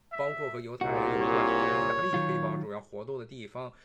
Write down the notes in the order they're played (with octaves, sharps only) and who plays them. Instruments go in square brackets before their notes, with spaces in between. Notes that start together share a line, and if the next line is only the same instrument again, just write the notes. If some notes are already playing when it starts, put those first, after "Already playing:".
[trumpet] E5
[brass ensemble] C2 A#2 [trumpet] D#4 [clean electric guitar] F#4
[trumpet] C#5
[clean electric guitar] D#3 F#3 F4